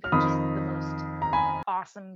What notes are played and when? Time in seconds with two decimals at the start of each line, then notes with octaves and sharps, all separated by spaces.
0.04 F6
0.12 F2 D#3 B5 D#6
1.22 A#5
1.33 G#5 B5